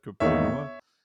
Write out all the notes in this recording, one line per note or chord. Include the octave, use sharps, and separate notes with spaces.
E1 E2 D#3 A#3 D#4 C#5 E5